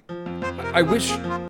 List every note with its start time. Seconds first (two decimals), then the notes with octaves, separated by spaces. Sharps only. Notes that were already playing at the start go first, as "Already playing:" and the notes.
0.09 F3
0.26 F2
0.42 F2 C5
0.58 C3
0.63 A#4
0.75 C3
0.86 G#4
0.91 F2
1.08 A#3 G#4
1.24 F3
1.29 F4